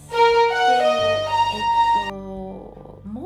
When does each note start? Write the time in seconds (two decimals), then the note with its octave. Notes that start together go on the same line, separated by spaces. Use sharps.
0.13 A#4
0.51 F#5
0.83 D#5
1.30 A#5
1.72 A#5